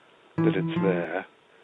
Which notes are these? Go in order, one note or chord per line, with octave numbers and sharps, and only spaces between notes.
E3
F3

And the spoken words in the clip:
that it's there